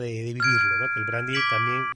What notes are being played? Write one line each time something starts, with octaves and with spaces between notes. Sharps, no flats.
F6 G#6 D7
D6 G#6 B6 D7 F#7